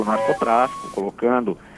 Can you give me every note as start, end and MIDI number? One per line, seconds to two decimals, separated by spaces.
0.12 0.31 73
0.12 0.31 79
0.12 0.31 83
0.37 0.89 85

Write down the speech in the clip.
o narcotráfico, colocando